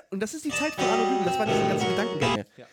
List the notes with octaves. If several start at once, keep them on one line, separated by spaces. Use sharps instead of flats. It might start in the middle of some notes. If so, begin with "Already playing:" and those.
D5 D#5 A5
F#3 G3 G4 D5 D#5
C4
D2 A2 C3 D#3
F#2 F#4 A#4
A3 A#3 E4 F4 G4 G#4